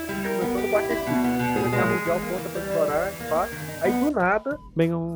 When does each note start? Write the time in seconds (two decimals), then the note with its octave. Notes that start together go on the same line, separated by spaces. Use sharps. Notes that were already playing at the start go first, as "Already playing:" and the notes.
Already playing: E4
0.09 G3
0.25 A#4
0.41 B3
0.57 G4
0.75 E4
0.90 E4
1.07 B2
1.24 B3
1.39 B2
1.56 G#4
1.73 G#3
1.89 G#4
2.05 E3
2.22 A#3
2.38 E3
2.55 G3
2.70 E3
2.87 E3
3.04 E3
3.20 A#3
3.36 A#3
3.52 D#3
3.68 D#4
3.85 B3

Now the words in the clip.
A gente começou no Battlefield. Terceira Guerra Verdade. Mundial ponta pra estourar e pá. Aí do nada, Bem um.